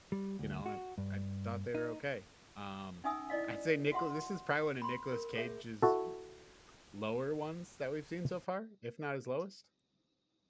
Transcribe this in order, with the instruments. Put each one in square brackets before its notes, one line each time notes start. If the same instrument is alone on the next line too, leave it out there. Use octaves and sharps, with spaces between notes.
[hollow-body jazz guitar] G3
D2
F#4
G2
D#4
[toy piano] C#4 D#4 E5 G#5 D#6 E6
E4 D5 D#5 F5
F#4 E5 F#5 C6
B5 C6
A#4
G#4 C#5 E5
[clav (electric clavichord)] E4 F#4 A4